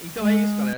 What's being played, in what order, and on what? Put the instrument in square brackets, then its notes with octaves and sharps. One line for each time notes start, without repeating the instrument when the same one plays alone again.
[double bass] G#3